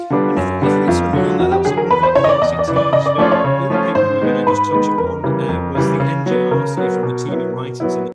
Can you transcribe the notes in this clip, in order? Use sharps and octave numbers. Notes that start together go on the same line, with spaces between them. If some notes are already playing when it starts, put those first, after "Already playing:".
Already playing: F4
D3 G3 B3 D4
F#2
D3 G3 B3 D4
F2 F4
D3 F#3
F2 F#4
G4
D3 F#3 G#4
A#4
E2 B4
C5
C#3 E3 C#5
D#5
D5
E2 D#5
D5
C#3 E3
D5
C#3 D#5
D5
F3 A3 C#4 F4 D5
C#5
C#3
F3 A3 C#4 F4
G#2 C5
D#3 G#3 B3
G#2 B4
D#3 G#3 B3
F2 A#4
C#3 E3 G3
F2
C#3 E3 G3
C#3
F#3 B3
C#3 A#4
F#3 B3
B2
F#3 B3 E4
B2
F#3 B3 E4